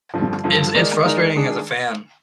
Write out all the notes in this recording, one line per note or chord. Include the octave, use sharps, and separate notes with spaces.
G2 D3 F3
G2 D3 F3
D#3 G#3 D#4 A#4 D5
D#3 G#3 D#4 A#4 D5
D#3 G#3 D4 G#4